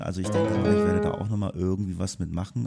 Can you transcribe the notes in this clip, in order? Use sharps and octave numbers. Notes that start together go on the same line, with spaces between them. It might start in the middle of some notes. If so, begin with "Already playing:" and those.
G#2
E3
F2
B2
G#3